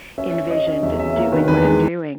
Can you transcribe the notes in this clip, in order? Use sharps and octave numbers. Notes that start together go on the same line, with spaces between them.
C#4 E5
C#4
C#4 D#5
C#4
E2 E5
C#4 E5
A#3
D#3 B4
E2 B4
G#3